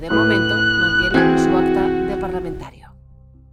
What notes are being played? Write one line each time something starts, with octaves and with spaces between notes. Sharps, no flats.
A2 B4 F#6
E3 C4 F#4 G#4 G#6